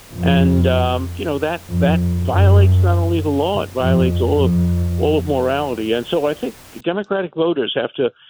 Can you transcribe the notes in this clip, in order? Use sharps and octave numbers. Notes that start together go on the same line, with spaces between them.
F2
F2
F#2
F2
F2